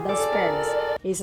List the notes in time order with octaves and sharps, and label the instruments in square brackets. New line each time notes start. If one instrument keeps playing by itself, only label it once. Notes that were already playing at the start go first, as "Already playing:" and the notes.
Already playing: [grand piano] F4 G4 G#4
[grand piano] A4 [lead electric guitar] D5
[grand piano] A#4
A4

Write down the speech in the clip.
das pernas. Esse